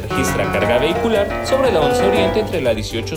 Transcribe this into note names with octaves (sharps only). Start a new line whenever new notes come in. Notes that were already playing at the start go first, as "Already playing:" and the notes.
F#3
C#3
F#3
A#2 D#5
E5
F#3
E5
A#3 F5
C#4 E5
A#2 D5
C#5
A#2 C5
B3 A#4
B3 B4
C5
A#2 B4
E4 C5